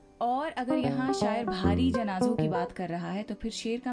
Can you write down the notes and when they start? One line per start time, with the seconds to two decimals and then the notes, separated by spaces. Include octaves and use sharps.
0.70 D#4
0.84 C#3
1.08 G4
1.22 G#3
1.48 F#4
1.64 F2
1.94 C5
2.21 B3
2.38 D#3
2.55 B4